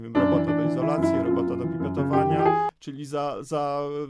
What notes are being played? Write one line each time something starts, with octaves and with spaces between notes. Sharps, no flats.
F#2 D4
E3
E3 D4
E3
E3 E4
F#2 E4
F#2
F4
F#2
F#2
E3
F#2
C#3
F#2 G4
E3
G4
G#4